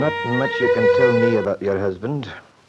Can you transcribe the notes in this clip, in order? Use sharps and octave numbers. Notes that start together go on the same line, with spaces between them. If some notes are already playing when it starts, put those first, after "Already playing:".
Already playing: A#4
B4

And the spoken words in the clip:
not much you can tell me about your husband.